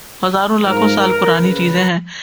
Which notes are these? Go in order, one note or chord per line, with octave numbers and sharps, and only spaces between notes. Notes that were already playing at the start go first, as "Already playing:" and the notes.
G#2 F3 A#4
A#4
C#2 C#3 F3 B4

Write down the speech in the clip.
ہزاروں لاکھوں سال پرانی چیزیں ہیں،